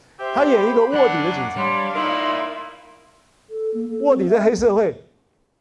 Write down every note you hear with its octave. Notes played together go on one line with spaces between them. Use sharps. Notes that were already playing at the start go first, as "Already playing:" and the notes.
G4 C5 E5
B5
F#2 D4 F#5 F#6
A#5 D6
G3 D4 C#5 F5 B5 C6
D#4 E4 A#4 D5 E5 C6
A4
A#3
A4
C4
E5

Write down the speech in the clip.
他演一个卧底的警察，卧底在黑社会，